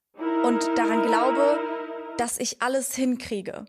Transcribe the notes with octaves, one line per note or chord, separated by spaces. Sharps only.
D#4 E4 A#4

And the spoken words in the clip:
und daran glaube, dass ich alles hinkriege.